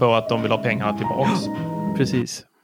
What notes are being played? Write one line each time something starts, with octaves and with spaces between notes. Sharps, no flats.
E5
C#4 D#5
D#3
G#3 E5
F#2
E4 G#5
F#3 A#5
C#4
A#5
A#2
D#4
E3
G#3
F#2
A#2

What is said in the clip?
på att de vill ha pengarna tillbaks. Ja, precis.